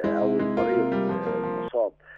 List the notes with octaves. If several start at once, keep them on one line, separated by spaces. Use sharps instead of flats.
G#3 E4
C3
G#3
A#3 F4
C3
G3
F3
A#3
F3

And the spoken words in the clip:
أو المريض آه، المصاب